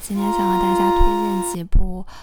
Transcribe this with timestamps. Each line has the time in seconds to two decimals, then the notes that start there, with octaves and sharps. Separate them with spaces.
0.18 F4 A#5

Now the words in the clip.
今天想和大家推荐几部，